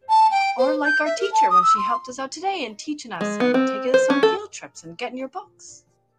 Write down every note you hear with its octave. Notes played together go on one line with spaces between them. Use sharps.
A5
G5
C5
G6
E5
A#4
A5
D#6
E6
C6
G#3
B3
C4
C5
C#4
A4